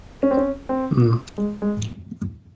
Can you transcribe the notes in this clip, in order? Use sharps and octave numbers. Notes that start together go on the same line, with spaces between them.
C#4
C4
C#4
C4
G#3
G#3